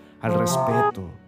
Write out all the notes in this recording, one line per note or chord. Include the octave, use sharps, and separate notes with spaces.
F3
C3
G#4